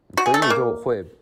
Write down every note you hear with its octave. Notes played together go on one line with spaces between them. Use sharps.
F#4
G#4
A4
A3
A#3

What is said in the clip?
所以就会